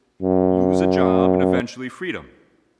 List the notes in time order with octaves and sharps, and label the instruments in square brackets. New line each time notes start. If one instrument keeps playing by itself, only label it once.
[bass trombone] F#2